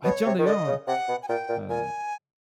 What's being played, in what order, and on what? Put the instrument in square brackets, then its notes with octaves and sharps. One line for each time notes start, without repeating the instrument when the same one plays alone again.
[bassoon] B2 [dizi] C#5
[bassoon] C3
D#3
[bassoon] D3 [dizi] D#5
[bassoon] C#3
[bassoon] C3 [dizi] F#5
[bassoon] B2
[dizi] G#5
[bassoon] A#2 [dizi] G5
[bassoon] A#2
[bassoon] A#2 [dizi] G#5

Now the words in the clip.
Ah, tiens, d'ailleurs, euh,